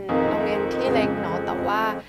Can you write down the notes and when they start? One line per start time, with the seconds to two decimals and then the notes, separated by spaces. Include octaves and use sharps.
0.09 F2 D#3 A#3 D#4 G#4
0.85 F2 C#3 G#3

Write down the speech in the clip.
โรงเรียนที่เล็กเนาะแต่ว่า